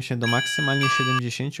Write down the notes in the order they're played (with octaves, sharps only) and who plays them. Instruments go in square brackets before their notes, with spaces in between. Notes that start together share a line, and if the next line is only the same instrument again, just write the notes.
[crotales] G#6 D7 F#7
D6 G#6 D7 F#7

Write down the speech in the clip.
się do maksymalnie 70